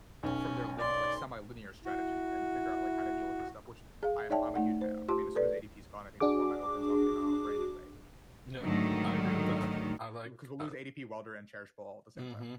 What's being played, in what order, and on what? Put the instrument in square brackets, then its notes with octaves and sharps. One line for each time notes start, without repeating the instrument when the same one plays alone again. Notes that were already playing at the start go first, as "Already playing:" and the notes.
[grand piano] B1 [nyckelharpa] C#4
[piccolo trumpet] D5 [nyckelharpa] C6
[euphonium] E4 [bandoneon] F#4
[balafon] G#4 F5
D#4 C#5 D5 E5 G5 A5
A3 D#4 F#5
C5
F4 G4 A5 C6
A4 B4 D5
[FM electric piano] D4 F#4 G#4 D6
[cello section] G#2 D3 D#3 F#3 A3 D#4